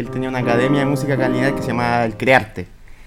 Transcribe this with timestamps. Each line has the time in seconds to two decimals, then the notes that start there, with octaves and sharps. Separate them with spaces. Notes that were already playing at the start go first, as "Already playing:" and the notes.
0.05 C3
0.41 G3 C4 D#4
0.79 C3
1.16 G3 C4 D#4
1.53 F2